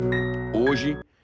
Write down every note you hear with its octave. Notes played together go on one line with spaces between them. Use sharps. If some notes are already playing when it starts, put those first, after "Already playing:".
Already playing: B1 B2 F#3
A#6
G#6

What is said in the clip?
Hoje,